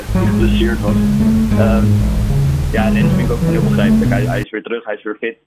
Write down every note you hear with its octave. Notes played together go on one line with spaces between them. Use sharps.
G#1
F#3
A2 G#3
A1
A2
A1
F#1 G#3
C#3
E2 A3
F#1
G#2 G#3
A1
G#2
A1
E1
C#3
D#2
E1
F#1 G#3
C#3
E3
F#2 F#3
F#1
F#1 E3
C#3 G#3
F#2
A3
F#1
B2 B3